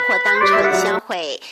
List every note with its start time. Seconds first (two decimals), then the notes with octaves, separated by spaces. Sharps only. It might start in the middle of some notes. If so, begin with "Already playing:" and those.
Already playing: B4
0.35 C5
0.41 G3 D5
0.53 G3 E5
0.64 F#5
0.73 F#3